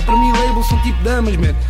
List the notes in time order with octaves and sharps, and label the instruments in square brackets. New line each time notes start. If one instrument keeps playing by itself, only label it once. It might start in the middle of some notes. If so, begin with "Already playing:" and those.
[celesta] A#5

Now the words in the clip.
Para mim, labels são tipo damas, man.